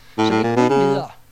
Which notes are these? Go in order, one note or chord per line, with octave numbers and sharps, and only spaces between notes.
A2
A2
A#2
B2
C#3